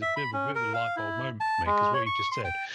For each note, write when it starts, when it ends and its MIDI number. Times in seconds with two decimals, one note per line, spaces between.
0.02 0.14 76
0.16 0.31 83
0.33 0.52 61
0.55 0.73 70
0.74 0.96 77
0.97 1.30 64
1.40 1.62 81
1.66 1.94 56
1.94 2.03 73
2.06 2.28 85
2.32 2.41 84
2.44 2.65 79